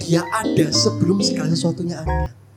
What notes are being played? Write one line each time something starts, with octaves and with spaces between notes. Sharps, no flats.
A#5 B6
A#3 C4 C#4 D#4 G4
A2 D4 D5 C6
F3 G#3 B3 C4
C3
C#2 D#3 F#4 C5 A#5 G#6